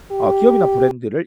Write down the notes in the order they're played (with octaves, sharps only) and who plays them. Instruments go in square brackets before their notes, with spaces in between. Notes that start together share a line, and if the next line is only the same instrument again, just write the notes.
[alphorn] G4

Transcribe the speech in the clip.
어, 기업이나 브랜드를